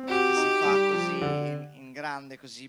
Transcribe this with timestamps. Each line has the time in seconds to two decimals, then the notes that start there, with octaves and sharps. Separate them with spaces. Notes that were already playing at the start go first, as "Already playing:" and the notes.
Already playing: C4
0.08 F#4 G4
0.37 D#4
0.65 G3
0.93 F3
1.22 D3